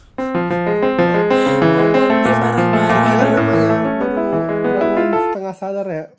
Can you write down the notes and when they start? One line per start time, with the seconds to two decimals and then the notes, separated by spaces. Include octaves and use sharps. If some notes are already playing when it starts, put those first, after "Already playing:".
0.18 C4
0.35 F3
0.50 F3
0.67 G#3
0.82 C4
0.98 F3
1.14 G#3
1.30 C4
1.46 C#3
1.62 E3
1.78 G#3
1.94 C4
2.10 A3
2.25 A#2
2.42 A#2
2.58 F3
2.73 A3
2.89 A#2
3.05 A3
3.21 C#4
3.37 A2
3.53 E3
3.69 A3
3.85 C#4
4.01 B3
4.17 E4
4.33 E3
4.49 G#3
4.64 B3
4.81 E4
4.97 F4
5.13 A4